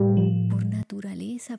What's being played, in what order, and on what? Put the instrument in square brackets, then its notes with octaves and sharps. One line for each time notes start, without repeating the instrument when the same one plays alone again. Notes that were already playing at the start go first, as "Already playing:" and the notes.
Already playing: [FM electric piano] A2 [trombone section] G3
[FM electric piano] F3